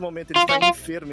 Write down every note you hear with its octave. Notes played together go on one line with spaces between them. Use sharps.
F4
C#4
F4